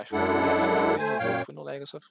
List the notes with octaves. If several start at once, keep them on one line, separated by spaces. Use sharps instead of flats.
F#2 G#3 D4 E4 A4 F#5
A3 C5 G#5
F#2 A#2 C#5 F5 G5